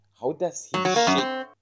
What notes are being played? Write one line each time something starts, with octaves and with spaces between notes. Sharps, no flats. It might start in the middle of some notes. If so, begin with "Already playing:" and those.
F#3
F#3
A#3
F#2
C4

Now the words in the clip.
How does he shake